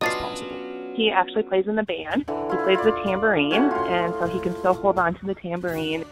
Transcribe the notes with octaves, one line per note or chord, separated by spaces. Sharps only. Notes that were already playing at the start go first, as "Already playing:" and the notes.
F#3 B3 C#4 D4 F4 D#5 A6 C7
D3 E3
E4 F4
F4 D5
A2 C#4 F#4
F4 C6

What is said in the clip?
as possible. He actually plays in the band. He plays the tambourine, and so he can still hold on to the tambourine.